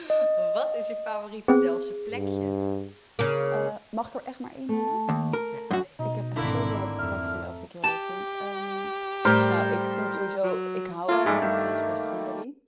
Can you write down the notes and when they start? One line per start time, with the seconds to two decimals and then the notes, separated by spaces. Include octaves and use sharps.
0.10 D#5
1.48 B3 C4 G#4 C5
2.11 G2
3.19 C#3 A#3
4.69 A3
5.09 D#2
5.33 A#4
5.71 F#2 F#4
5.99 B2 D#4
6.36 G#1 D3 A3 A#3 E4
6.98 F2 E5 F6
7.84 G4 A5
9.25 A2 G3 A#4 C5
10.43 F#3
11.08 A3 A#3 F4 A4
11.26 G#2 G3
11.42 G2 D#3 E5